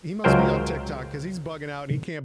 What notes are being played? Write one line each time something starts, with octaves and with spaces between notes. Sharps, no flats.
C#2 F#3 A#4 C5 G5